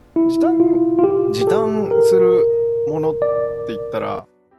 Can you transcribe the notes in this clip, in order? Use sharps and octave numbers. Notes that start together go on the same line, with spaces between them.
E4
F4
F4
G4
G4
A4
A#4
D5